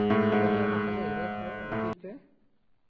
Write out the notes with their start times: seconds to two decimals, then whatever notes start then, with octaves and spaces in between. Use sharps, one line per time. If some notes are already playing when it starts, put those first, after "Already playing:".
Already playing: G#2 G#3
0.10 A2 A3
0.32 G#2 G#3
1.72 A2 A3